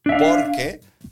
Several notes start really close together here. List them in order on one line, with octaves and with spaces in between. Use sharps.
D4 E5 F5